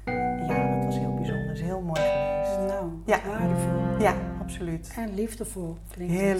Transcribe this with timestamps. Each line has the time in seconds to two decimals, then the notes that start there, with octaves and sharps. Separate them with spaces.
0.07 B1 B3 F#5 G5 C7
0.49 C3 G3 B3 A#4 G#5 C#7
1.28 C2 A4 A6
1.96 G3 B3
3.32 C2 F3